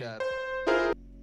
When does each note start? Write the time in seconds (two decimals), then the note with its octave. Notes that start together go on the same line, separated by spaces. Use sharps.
0.20 C5
0.67 E4 F4 G#4 A#4 C5 F5